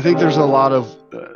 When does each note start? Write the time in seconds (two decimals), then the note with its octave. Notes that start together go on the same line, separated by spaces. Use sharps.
0.05 C#4
0.09 C3
0.14 D#3
0.18 A3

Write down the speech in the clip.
think there's a lot of uh,